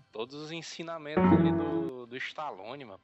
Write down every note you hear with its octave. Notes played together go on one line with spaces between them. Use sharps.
F#3
F#2
E3